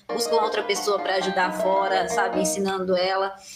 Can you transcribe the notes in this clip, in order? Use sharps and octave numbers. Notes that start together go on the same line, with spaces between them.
A#3 D5
D#5
A#3
C5
A#3
B4
F3 F#4
F3 F4
F3 G4
D#4 B4
E5
F3
E5
F5
A#3
E5
A#3
D#4